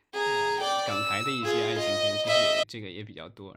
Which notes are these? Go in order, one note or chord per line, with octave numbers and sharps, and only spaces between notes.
G#4 A#5
D5 G5
E6
F4 G#4
D#5
D#5 E5